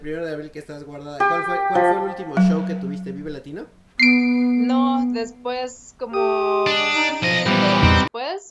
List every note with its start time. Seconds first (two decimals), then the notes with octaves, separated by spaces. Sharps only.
1.20 G4
1.75 F3
2.37 F#3
4.00 B3 C7 D7
6.14 G4 D#6
6.67 D4
6.95 D#4
7.22 B1 F3 D#5
7.46 A#2 E3 G3 B3
7.83 E2 A#2 C4 D#4